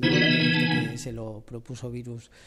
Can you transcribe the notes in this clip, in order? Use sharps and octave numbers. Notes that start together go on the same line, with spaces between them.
C#3 E3 B3 D#4 E4
F#4
D#5
E5
G#5
A5
G#5